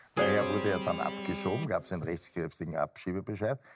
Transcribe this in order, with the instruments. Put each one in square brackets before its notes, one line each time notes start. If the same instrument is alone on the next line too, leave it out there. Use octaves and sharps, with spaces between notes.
[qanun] F#3 C4 [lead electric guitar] G3 [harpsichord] G#4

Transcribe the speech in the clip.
Daher wurde er dann abgeschoben, gab es einen rechtskräftigen Abschiebebescheid.